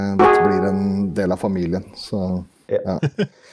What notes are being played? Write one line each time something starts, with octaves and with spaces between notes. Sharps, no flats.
F#4 G#4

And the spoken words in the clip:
dette blir en del av familien. Så, ja.